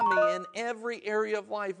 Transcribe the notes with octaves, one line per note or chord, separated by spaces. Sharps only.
A#5
C#6
F#6
D#5
D#6